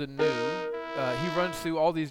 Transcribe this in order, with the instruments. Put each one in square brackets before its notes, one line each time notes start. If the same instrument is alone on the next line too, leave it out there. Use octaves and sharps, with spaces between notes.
[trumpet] D#4 [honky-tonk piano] A#4
[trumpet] E4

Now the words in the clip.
and New, uh, he runs through all these